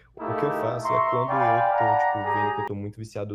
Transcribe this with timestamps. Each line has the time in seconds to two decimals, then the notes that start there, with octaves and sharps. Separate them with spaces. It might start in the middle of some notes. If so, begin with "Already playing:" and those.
0.20 A3 A#3 D#4 E4 G4 G#4
0.84 E5 A#5 C6 C#6
1.29 D5 F5 G5 G#5 B5
1.74 D5 F#5 A5 A#5
2.24 G4 G#4 A#5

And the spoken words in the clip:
O que eu faço é quando eu tô, tipo, vendo que eu tô muito viciado,